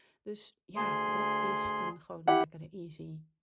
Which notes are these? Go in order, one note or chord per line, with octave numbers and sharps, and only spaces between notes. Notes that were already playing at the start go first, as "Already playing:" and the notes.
D2 G#4 C6
E4 G4 F#5